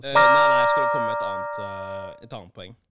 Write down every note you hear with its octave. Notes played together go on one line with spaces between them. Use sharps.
D5 A#5 D6 F6 A#6